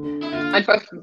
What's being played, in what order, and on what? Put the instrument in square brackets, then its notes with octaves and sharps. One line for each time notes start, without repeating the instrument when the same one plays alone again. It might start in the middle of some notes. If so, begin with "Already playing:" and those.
Already playing: [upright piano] D3
[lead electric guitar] E4
[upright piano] D3 [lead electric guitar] F4